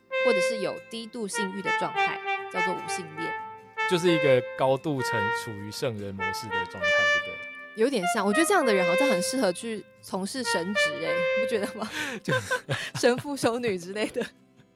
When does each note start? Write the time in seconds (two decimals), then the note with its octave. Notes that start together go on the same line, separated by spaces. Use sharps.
0.13 C5
1.34 A#4
1.66 A4
1.96 G4
2.26 G4
2.56 A4
2.87 G4
3.17 A4
3.78 A4
4.08 C5
5.00 A#4
6.20 A4
6.51 A#4
6.82 D5
8.03 F5
8.33 D#5
8.63 C5
10.45 A#4
10.75 D5
11.07 C5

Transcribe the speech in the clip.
或者是有低度性欲的状态，叫做无性恋，就是一个高度成处于圣人模式的状态，就对了。有点像，我觉得这样的人好像很适合去从事神职，哎，你不觉得吗？就神父、修女之类的。